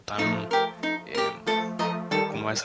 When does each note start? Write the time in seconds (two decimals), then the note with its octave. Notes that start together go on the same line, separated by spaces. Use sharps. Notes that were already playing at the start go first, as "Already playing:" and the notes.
0.18 F3 A3 D#4
0.51 G4 A#4
0.83 D#4
1.15 G4 A#4
1.47 F3 A3 A4
1.79 F3 A3 D#5 A#5
2.11 D#3 G3 A4